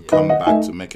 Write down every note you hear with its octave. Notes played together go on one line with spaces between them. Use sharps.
D#3 B4 D#5
D#5 F#5
A3 D#4 E5 G#5